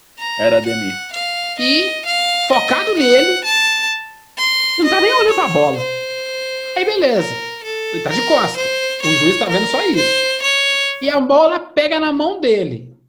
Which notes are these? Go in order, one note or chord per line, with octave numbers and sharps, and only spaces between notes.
A#5
F#5
F5
D#5
F5
D#5
F#5
A5
C6
D#5
C#5
C5
A#4
A4
A#4
C5
C#5
A#4
C5
C#5